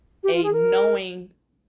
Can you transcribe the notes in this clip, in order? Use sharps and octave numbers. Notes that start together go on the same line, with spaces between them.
G4
F4
G#4
A#4